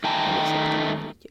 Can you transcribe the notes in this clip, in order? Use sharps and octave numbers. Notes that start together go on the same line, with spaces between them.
D#3 A3 G5 A5 A#5